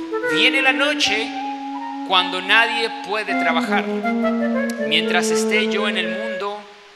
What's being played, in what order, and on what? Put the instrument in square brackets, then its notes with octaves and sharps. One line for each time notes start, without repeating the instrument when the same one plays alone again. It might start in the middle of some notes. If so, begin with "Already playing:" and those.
Already playing: [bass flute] E4
[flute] A4
B4
[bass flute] D#4 [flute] A#4
[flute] C5
[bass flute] D4
[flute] C#5
[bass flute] C#4 [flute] G5
[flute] G5
G#5
B5
A#5
A5
G#5
A5
G#5
[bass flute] C4 [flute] F5
[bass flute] B3
G#3
G#3
[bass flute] A#3 [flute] F5
[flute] E5
D5
C5
C#5
[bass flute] A3 [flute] D5
[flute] A#4
A4
B4
C5
C#5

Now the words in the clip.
Viene la noche cuando nadie puede trabajar. Mientras esté yo en el mundo,